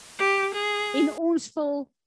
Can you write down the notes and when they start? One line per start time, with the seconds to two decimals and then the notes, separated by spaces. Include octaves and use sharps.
0.19 G4
0.54 G#4